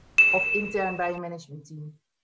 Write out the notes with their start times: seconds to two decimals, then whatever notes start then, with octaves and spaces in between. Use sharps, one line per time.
0.18 E7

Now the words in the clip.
Of intern bij een managementteam.